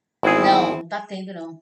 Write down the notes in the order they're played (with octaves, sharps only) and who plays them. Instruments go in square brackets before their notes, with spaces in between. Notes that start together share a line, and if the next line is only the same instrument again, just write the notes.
[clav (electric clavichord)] G#1 G#4 [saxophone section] E2 C4 E4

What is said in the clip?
Não, não tá tendo, não.